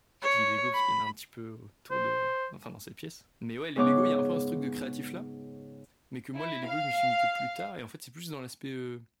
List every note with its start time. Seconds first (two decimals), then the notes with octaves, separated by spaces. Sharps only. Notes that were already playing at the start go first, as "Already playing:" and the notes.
0.23 C#5
0.74 B5
1.91 C5
3.76 G#2 C#3 B3 C#5 D6 F#6
6.36 E4
6.67 F5